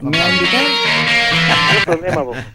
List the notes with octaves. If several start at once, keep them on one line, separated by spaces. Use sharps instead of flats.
C#4
F#3
A#4
D#2
A#3
E3
D3
G3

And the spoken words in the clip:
¿Me va a invitar? Ni un problema, vos.